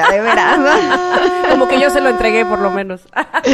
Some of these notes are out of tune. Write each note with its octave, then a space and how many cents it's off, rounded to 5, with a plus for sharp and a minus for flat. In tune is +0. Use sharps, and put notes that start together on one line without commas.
F#4 -45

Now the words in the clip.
a de veras. Como que yo se lo entregué, por lo menos.